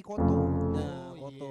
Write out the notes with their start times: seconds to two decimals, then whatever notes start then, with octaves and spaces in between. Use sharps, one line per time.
0.17 F1 F2 C#3 F3 A3